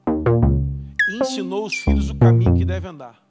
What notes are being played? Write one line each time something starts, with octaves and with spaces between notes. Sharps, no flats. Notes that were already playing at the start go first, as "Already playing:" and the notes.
D#2
A#2
C#2
G#6
C4
D7
C#2
A#2
F2